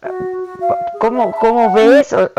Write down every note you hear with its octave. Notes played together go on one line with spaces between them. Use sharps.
F#4
F#4
F5
G#4
E5
A5
F#5
C#4